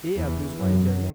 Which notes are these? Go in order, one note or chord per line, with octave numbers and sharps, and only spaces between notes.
E2 E3
F#2 F#3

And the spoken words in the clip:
et a besoin également